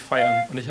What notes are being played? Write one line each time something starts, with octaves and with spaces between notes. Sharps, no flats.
F5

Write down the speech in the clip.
feiern. Und ich